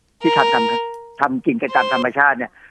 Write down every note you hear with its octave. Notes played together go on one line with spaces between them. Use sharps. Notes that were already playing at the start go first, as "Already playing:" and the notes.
A#4
C5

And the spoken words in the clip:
ที่ทำทำทำกินกันตามธรรมชาติเนี่ย